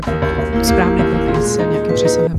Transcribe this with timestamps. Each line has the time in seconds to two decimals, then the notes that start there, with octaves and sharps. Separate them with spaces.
0.07 D#2 A#4
0.22 D#2
0.38 D#2
0.53 A#3 E4
0.67 A#3 G4
0.83 A#3
0.99 D#2
1.13 A#3
1.28 A#2 G#4
1.43 G#3
1.59 D#4
1.74 D#4
1.89 A#2 B4
2.05 D#4